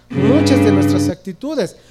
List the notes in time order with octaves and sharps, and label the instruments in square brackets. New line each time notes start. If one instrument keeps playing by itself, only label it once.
[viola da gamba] G2 C#3